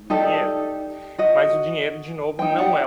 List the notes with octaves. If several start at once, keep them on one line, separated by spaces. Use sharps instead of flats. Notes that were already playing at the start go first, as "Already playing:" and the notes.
D#4 G4 A4 D5
F#4 D#5
D#4 G5
G4 D5 F#5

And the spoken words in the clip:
do dinheiro. Mas o dinheiro, de novo, não é